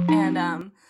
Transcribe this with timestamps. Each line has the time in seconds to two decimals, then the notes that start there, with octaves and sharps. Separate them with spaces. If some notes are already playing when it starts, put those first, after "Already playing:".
Already playing: F3
0.09 D#4
0.24 C4